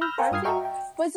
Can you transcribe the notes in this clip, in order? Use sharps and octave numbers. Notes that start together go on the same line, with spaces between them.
B5 E6 F6 G6 A#6
A#4 C5 F5 G5 G#5 C#6
G2 F4 D#6 F6 G#6 C7
F#4 D#5 E5 G5 A#5 C#6
G5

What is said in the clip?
infancia, pues